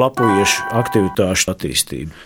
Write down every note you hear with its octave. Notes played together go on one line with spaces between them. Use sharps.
F#4
B5
G5